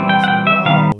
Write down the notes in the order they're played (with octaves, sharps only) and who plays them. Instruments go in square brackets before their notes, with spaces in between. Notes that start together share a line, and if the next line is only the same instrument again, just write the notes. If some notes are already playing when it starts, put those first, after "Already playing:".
Already playing: [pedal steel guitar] E3 G3 C4
G5
F#5
G5
E5
D#3 G3 B3 F5